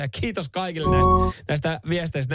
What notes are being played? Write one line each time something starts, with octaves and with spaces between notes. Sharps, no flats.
E1 E2 A#2 F#3 C#6